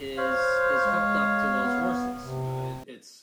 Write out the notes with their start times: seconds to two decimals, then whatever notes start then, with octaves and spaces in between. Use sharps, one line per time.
0.17 C5 C#5 F5
0.86 G#3
1.59 B3
2.20 C3